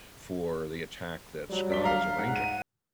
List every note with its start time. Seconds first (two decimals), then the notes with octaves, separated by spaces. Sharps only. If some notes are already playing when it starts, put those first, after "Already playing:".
1.50 F#3 G3
1.70 D4 B6 G7
1.84 F5 A#5
2.18 G#2 F#5
2.36 D#7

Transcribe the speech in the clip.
for the attack that Scott is arranging.